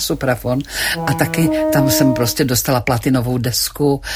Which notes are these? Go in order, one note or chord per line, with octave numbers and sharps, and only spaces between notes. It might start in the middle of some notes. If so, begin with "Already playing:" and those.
E3
D#4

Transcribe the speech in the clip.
Suprafon a taky tam jsem prostě dostala platinovou desku